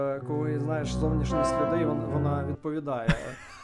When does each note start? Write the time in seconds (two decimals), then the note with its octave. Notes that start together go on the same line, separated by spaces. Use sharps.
0.16 B2
0.79 B1
1.32 C4 E4
1.70 A#2
2.01 F2 C#3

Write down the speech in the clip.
коли знаєш, зовнішність людей вона відповідає